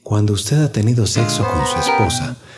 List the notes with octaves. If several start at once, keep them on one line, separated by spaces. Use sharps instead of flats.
D3 G#3 F4
B3 C#4 C5
A#5
G5
C#4 G4 A#4
B2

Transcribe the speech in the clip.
Cuando usted ha tenido sexo con su esposa,